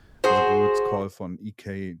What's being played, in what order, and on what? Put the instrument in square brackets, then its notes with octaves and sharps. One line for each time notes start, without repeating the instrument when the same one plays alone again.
[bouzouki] F#4 G#4 C5